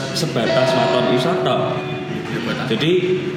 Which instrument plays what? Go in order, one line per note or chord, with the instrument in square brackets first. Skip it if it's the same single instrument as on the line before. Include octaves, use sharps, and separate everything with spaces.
[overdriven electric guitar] F#4 E5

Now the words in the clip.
sebatas waton iso apa? Jadi